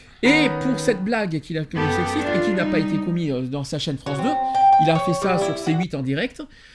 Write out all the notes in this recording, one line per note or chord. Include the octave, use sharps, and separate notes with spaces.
D#3 B3 C#4 B4 A#5 A#6
F#2 B3 G4 A4
D4 F4
G3 D#4
F#3
C4
G5
G5
C#5
G3
E4
F#4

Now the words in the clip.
Et pour cette blague qu'il a commis sexiste, et qui n'a pas été commis euh, dans sa chaîne France 2, il a fait ça sur C8 en direct,